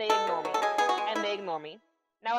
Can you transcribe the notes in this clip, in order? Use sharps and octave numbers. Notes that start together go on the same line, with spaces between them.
B2 A4
B2
F#3
A4
G#3 G#4
B3 G#4
F#4
G#3
E4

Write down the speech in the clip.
they ignore me and they ignore me. Now,